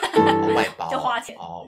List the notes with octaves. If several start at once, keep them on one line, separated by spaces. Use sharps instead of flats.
G2 E3 A4
A4